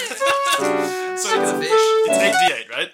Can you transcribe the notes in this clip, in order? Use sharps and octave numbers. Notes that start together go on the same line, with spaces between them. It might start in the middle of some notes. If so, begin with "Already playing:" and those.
C#5
C#3 G3 D4 F#4
A4
E2 D3 G3 B3 D4 G4
A4
G2 D3 F#3 A3 C#4 E5
F#5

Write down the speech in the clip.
I'm So sick of the fish. it's 8d8, right?